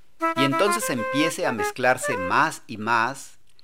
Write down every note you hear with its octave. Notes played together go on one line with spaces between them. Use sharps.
E4
E4
E4
F4
C5
C5
A4
G#4
D5
B4
C5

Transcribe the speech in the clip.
y entonces empiece a mezclarse más y más